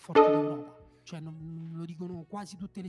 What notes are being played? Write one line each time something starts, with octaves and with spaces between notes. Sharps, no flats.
D4 A4 D#5